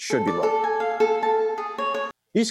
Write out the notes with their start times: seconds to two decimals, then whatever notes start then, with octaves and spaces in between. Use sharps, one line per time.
0.10 A4
0.27 D5
0.43 A4
0.64 G#5
0.80 F5
1.00 A4
1.23 A5
1.58 G#4
1.78 C#5
1.94 C#5